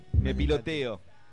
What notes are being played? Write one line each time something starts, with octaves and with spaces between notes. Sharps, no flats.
C2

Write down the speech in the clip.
me manejate. piloteo.